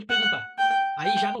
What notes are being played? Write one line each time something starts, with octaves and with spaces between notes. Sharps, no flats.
F#5
G5
G5